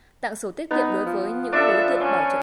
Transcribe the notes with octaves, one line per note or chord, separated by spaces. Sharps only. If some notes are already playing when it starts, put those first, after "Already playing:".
B3 D#4
F3
D4 A4 E5
C#4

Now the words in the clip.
tặng sổ tiết kiệm đối với những đối tượng bảo trợ